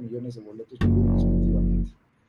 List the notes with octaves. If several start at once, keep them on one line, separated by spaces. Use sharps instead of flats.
F#1 F3